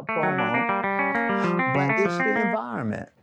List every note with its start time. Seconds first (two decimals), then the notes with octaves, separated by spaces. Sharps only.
0.09 A3
0.23 F#3
0.38 D4
0.54 A#3
0.69 G3
0.84 G3
0.99 C#4
1.15 A#3
1.29 G3
1.44 F3
1.59 C4
1.75 C#3
1.89 A3
2.05 F3
2.20 C4
2.36 A#3